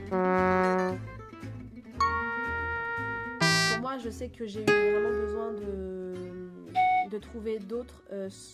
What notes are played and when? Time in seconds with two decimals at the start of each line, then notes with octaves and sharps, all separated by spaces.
0.12 F#3
2.00 A#4 C#6
3.41 E3 G4
4.68 G#4
6.75 F#5